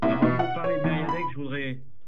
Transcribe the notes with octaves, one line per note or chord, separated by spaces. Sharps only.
C2
B2
F#5
C#5
E2
B5